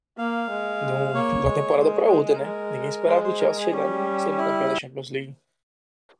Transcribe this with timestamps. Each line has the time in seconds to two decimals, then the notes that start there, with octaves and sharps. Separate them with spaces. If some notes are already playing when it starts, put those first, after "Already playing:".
0.18 A#3 F5
0.50 G#3
1.14 A#3 C#5
1.47 G#3
1.79 G#3 C5
1.95 C#5
2.05 C#5
2.11 C5
2.27 G#4
2.35 A#4
2.44 G#3
3.08 G#3 C5
3.24 C5
3.40 A#4
3.56 G#4
3.72 G3 C#4
4.37 E4